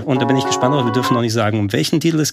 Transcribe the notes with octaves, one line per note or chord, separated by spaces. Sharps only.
C#3
F#4
B4
B4
C5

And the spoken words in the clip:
Und da bin ich gespannt, aber wir dürfen noch nicht sagen, um welchen Titel es